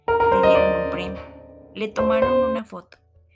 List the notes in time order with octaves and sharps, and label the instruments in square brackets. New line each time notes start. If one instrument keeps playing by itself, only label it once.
[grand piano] A#4
A#4
C5
D#5
D5
C5
C5